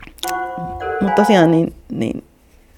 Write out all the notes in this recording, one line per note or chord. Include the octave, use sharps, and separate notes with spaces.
F4 C5 F#5 C#6
G4 A4 A#4 C5 D5 F#5
C5 D5 F5 G#5 A#5 B5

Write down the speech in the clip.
Mutta tosiaan niin, niin